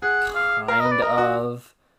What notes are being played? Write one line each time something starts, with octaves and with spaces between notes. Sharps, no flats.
G#4 F#5
F5
A#4 F5
B4 D#5
D5
A#4 D#5
F#4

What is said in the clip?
kind of